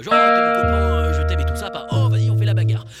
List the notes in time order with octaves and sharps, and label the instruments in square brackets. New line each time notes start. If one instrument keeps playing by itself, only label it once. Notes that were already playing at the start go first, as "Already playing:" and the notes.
[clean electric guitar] A#3 [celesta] D#5 E6
[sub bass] D#2
A2